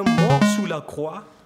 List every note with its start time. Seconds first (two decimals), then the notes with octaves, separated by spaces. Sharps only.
0.06 A#3
0.18 E3
0.30 C#3
0.41 G#3